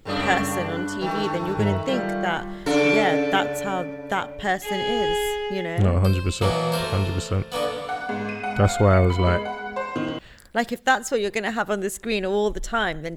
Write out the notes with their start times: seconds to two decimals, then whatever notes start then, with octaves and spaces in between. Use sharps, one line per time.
0.05 F#1 A2 C#3 G3 D4 D#6
0.76 G2 F#6
1.01 D#3 A3
1.61 E5 A#5
1.88 G3 F4
2.66 C#3 D4 A4
4.63 G#4
6.05 C5
6.42 B2 E3 F#3 A#3
6.72 A3 A#4 C5
7.52 D3 A#3 B3
7.89 F#5
8.09 G#2
8.29 D#7
8.43 F#5
8.68 F5
8.93 C#7
9.10 B5
9.26 G#3
9.45 F#5
9.76 C5
9.96 D#3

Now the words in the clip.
person on TV, then you're going to Mm. think that yeah, that's how that person is. You know, No, hundred percent, hundred percent. That's why I was like, like if that's what you're going to have on the screen all the time, then